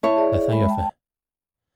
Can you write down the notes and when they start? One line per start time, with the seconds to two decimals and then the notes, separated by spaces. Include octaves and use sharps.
0.03 E4 C#5 E5 A5
0.16 G#4 D5
0.52 G#3 E5 B5
0.69 G5 A5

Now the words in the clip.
在三月份